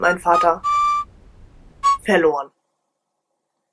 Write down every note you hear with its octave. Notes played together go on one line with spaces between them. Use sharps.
F6
D#6
D6
C#6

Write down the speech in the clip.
meinen Vater verloren.